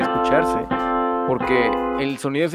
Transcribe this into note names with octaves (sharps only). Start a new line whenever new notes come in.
C4 F4 A4 D5
C4 F4 A4 D5
C4 F4 G#4 B4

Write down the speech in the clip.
escucharse, porque el sonido es